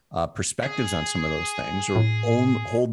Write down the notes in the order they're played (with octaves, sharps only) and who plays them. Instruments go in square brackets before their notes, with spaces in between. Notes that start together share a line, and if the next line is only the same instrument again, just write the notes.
[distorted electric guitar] G#4
[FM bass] A2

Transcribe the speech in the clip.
uh, perspectives on some of those things or own, hold